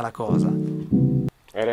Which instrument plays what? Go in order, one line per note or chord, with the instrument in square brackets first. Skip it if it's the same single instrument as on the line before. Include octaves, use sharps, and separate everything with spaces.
[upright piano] D#3 F#3 A3
C#2 C3 E3 G3 B3